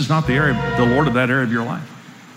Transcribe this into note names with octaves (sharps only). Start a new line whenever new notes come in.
B1 C#3 F#3 B4 F5
A#4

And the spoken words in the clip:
is not the area, the Lord of that area of your life.